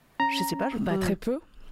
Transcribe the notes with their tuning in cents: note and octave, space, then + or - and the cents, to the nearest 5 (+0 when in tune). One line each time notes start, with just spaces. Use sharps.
C#4 -5 A#5 +0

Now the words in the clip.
Je sais pas, je Bah, peux- très peu.